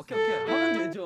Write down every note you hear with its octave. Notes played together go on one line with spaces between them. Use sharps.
A4
E4